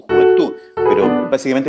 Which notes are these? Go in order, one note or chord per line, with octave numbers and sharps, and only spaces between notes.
F#4 A4
F#4 A4
G#4 B4
B3 D4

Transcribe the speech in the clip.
juventud, pero básicamente